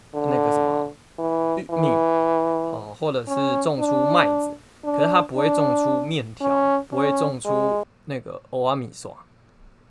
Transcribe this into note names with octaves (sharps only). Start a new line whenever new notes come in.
D3
E3
E3
C#4
D4
D4
D4
C#4
C#4
G#3